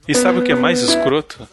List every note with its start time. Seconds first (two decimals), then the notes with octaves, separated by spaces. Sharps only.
0.14 B3
0.51 B3
0.88 E4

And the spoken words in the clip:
E sabe o que é mais escroto?